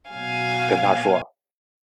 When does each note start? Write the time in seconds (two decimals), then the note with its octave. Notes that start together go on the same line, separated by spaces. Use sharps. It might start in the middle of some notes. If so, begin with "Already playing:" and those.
0.10 B2 F#3 F5 G#5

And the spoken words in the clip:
跟他说